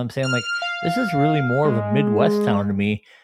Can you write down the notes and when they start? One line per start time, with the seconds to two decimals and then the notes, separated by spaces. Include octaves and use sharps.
0.23 F6
0.62 F5
1.65 G#3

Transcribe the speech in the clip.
I'm saying like this is really more of a Midwest town to me